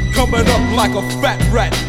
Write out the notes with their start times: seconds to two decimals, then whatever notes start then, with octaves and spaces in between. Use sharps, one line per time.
0.19 D4
0.29 C#4
0.38 D4
0.47 C#4
0.57 B3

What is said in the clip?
Coming up like a fat rat.